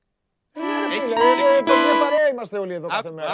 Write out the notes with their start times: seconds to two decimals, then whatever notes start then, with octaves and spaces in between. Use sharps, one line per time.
0.58 D4 E4
1.17 B3 E4 A#5 B5
1.67 D4 E4 B4 B5 C6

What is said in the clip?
Ε, ναι, ρε φίλε, ε, ε, μια παρέα είμαστε όλοι εδώ κάθε μέρα.